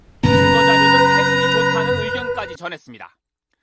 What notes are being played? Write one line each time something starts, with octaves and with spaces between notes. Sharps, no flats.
F#2 C#3 B3 B4 A#5